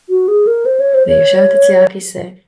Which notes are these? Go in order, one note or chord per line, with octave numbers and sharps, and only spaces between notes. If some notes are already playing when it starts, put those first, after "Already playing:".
F#4
G#4
A#4
C5
C#5
C5
C#5